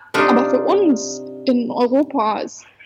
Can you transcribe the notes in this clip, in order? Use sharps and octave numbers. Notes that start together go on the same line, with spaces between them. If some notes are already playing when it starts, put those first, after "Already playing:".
C3 D4 D#4 F4